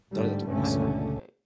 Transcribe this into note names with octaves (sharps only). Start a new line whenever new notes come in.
G#2 D3 G3 A3
C#2 G2 A#2 D3 A3 C#4